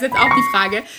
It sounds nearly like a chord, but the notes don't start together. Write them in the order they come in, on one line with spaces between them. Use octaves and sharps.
B5 C#7 C7 A#6 C#6